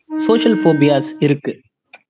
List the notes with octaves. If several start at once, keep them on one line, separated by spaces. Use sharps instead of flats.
D#4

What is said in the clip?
சோஷியல் ஃபோபியாஸ் இருக்கு.